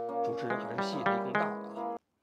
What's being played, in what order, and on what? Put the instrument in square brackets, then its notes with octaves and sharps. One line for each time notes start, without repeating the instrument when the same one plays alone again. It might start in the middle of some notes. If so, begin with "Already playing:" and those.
Already playing: [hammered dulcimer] A#2
A#3 C#4
[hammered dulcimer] E3 [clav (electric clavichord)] G#3
[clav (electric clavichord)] G3
[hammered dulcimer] A#3 E4 G#4
[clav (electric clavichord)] G3
[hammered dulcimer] E3 [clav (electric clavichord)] G#3
[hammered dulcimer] A#3 E4 G#4